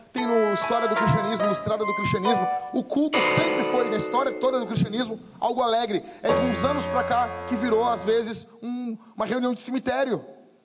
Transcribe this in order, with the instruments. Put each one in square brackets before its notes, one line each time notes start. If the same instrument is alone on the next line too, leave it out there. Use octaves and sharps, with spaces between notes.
[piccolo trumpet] E4 [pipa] A4
[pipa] A3 G#5
F4 A#4 F5
C#4 D#5
[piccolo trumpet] C6
[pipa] B4 [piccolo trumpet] D5 [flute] F#5
[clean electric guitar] D#4 F#4 A4 B4 C5 D5
[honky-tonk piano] F2 C#5